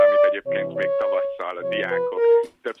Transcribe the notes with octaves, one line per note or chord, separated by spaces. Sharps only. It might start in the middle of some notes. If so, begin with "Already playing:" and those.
Already playing: D5
C3 E3 C#5
C#5
C3 F3 C#5
B4
A#4